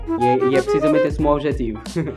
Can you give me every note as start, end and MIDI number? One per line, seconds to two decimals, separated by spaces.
0.07 0.18 64
0.20 0.34 80
0.40 0.51 67
0.52 0.61 66
0.66 0.77 68
0.81 0.94 75
0.94 1.02 72